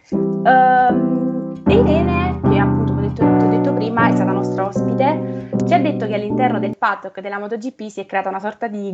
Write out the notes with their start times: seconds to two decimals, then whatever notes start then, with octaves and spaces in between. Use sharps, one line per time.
0.12 E3 G3 C4 E4 G4
0.89 E3 G3 C4 E4 G4
1.66 E2 C3 G3 D4
2.43 E2 C3 G3 D4
3.21 B2 F#3 B3 D4
3.98 B2 F#3 B3 D4
4.76 B2 G3 C4
5.53 B2 G3 C4
6.30 B2 A3 D4 G4